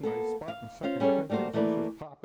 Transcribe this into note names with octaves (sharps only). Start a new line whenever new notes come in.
A#3 B3 A4
F5
C#4 F4 C5 F5
G3 C#4 G#4 A4 C#5
G3 A3 A#3 F#4 C5
E3 A3 A#3 B4 D5